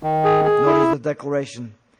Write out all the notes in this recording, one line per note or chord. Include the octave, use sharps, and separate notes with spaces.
D#3
G#4
G#4
E4